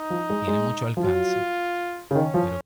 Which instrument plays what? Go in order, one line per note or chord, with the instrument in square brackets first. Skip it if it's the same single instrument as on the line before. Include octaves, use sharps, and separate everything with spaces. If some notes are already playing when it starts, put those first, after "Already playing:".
Already playing: [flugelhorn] D#4
[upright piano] F3
G#3
G#3
F3
[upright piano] F#3 [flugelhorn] F4
[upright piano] C#3
[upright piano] D#3 [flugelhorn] C#4
[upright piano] F3